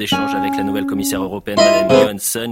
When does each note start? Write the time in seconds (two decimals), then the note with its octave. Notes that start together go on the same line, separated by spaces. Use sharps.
0.12 C#4 G#5
1.57 E4 F4 D#5 E5 B5 C6
1.90 C3 B3 G#4